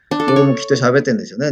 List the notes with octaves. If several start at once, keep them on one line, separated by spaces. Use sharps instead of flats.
D4
A4
D5
C#5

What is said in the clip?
僕もきっと喋ってるんですよね。